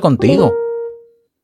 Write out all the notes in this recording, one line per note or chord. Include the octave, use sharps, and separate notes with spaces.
G4
C#4
A#4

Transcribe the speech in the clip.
contigo,